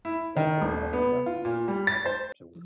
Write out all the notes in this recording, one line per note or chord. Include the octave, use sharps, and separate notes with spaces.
E4
D#3
D#1
B3
F4
A#2
G3
A6
C5